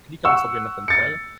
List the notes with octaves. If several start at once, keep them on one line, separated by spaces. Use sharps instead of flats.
F#5 C#6 E6
A6 C#7